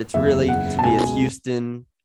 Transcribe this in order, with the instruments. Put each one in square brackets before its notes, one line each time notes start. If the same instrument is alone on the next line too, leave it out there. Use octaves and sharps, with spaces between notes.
[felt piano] F#1 E2 C#3 E5
F#5
A5
C#2 B2 G#3 G#5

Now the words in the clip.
It's really to me, it's Houston